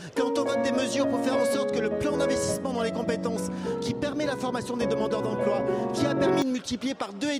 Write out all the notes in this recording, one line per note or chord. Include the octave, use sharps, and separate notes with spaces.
C#4 A#4
A#2
C#5
A#3
A#2 D#5
C#4
D#5
A#3
B3 C#5
G#3
E2
G#3 D#5
E2 B4
C#5
G#3
F#2 D#5
F#2
E5
E3
F#2 D#5
F#2
B4
B3
C#2 A#4
B2
C#2
C#2 B4
F#3
F#3
C#2 C#5
C#2
B4
B2
B4
A#3 C#5
C#2
F#4
A#3
C#3 E4
F#3 E4
F#4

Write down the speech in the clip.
Quand on vote des mesures pour faire en sorte que le plan d'investissement dans les compétences qui permet la formation des demandeurs d'emploi, qui a permis une multiplié par deux et